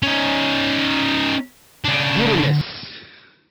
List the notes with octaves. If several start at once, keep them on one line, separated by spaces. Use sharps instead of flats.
C#4 D#4
C#3 D4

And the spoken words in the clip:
Didymus,